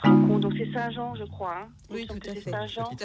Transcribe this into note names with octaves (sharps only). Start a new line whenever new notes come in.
D3 G#3 B3 D#4 F4